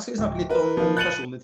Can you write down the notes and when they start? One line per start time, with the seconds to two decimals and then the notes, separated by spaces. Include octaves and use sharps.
0.18 D1
0.50 A#4 B4
0.77 F3 A#3 B4
0.97 F#6 G6 A6 C#7 D#7 F#7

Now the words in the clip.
skal vi snakke litt om personlig